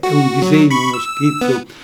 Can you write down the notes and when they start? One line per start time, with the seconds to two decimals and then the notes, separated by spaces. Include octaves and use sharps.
0.03 F#4
0.42 F#3
0.71 B5 C#6
0.94 E6
1.41 B3